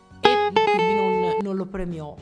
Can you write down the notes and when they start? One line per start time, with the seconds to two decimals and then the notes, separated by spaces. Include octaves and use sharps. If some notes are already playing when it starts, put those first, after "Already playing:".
0.25 G#4
0.56 A4
0.67 G#4
0.79 A4